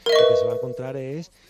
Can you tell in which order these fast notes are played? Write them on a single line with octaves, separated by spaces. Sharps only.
A#4 E5 D#5 C#6 B4